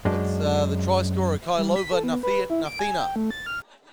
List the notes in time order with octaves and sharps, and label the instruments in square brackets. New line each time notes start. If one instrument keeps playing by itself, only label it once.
[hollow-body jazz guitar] F#2 G#3 D4
[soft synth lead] G3
B6
A4
B3
B4
E4
D7
G#5
G5
A3
A6
F6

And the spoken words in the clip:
That's uh, the try scorer, Kailova Nathina.